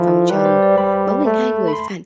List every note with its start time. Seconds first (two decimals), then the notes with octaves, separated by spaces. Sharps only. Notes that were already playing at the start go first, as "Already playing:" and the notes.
Already playing: F3 E4 F4 A4
0.29 G3 B4
0.45 C5
0.62 D5
0.78 G3 B5
1.25 A3
1.68 B5
1.73 C6